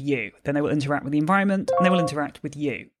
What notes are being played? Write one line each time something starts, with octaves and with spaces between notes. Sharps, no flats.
C5 F5 C#6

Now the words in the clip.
you. Then they will interact with the environment and they will interact with you.